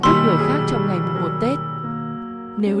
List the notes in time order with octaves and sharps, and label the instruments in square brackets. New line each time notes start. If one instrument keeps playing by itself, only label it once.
[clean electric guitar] B1 D#3 [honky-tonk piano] A#2 G3 [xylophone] C6 [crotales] E6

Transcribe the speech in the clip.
thức người khác trong ngày mùng 1 Tết Nếu